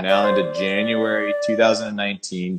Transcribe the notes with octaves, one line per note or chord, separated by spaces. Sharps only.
D5
C5
D5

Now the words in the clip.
Now into January 2019,